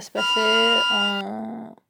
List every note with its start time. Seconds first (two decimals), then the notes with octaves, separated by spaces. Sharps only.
0.17 B5 F6